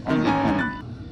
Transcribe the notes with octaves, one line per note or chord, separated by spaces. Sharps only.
B1 D#3
A1 D#2 C#4 G#5 A#5
B5 F#6 A6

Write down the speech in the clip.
on the economy,